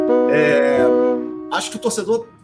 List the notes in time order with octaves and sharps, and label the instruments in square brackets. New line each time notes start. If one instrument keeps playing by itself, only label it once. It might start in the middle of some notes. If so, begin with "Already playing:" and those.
Already playing: [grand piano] D#4 F#4
[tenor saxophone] B3
[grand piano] D#4 F#4